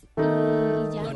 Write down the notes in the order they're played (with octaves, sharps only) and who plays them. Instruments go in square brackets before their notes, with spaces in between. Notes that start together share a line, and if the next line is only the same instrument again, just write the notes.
[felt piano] D#3 D#4 [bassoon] A3